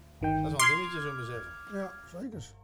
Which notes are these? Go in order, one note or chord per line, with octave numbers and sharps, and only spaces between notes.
G1 D#3 G5
C6 D6 F6 G#6